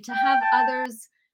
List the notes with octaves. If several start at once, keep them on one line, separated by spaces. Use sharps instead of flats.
G5
A5